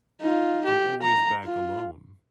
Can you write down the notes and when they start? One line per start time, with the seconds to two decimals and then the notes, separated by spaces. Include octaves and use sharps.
0.21 D#4 F4
0.65 G4
1.02 A#5
1.44 F4